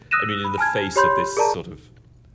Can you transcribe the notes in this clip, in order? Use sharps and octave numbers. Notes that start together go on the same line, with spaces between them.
D#6 E6 F#6 A#6 D#7 E7
B5
G#5 A5 F6 G#6
G4 C#5 B5 C6 G6
G#4 A#4 D5 A5 A#5